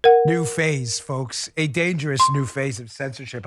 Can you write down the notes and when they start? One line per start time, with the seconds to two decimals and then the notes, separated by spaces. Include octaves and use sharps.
0.04 A#4 F#5
2.20 C6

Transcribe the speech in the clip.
new phase, folks. A dangerous new phase of censorship.